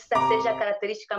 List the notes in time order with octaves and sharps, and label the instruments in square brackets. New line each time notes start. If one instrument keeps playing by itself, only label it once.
[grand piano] C3 A#5 D6